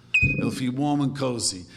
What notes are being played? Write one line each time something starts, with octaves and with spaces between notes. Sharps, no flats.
D#7